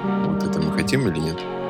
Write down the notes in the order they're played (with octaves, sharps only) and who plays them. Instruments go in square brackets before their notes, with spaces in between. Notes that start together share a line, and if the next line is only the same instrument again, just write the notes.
[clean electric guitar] G3